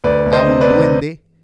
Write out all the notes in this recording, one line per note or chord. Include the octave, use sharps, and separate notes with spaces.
D2 B4 D5
D2
C5 D#5
C3
B4 D5
C3